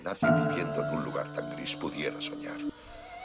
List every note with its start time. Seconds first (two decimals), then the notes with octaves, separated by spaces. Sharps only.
0.22 D3 E5 F6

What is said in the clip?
nadie viviendo en un lugar tan gris pudiera soñar.